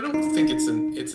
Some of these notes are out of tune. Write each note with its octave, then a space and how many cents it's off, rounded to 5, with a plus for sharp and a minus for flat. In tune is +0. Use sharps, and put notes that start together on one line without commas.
D#4 -15